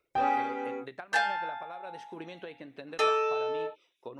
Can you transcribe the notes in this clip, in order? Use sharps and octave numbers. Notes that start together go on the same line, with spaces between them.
G3 B3 C#4 G#4 G5
F5 G#5 A5 G6
A4 D#5 D6